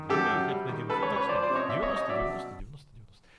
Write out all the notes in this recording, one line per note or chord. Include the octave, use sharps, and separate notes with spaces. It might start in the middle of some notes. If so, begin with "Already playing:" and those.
Already playing: D#3
F#2 G4 A4
F#2
G3
D#3
C#2 A4 B4
B4 C#5
C#2
B4 C#5
F3 C5 D5
C5 D5
C3
C#5 D#5
C2 D5 E5
C#5 D#5
C2
C#5 D#5
F#3 D5 E5
B2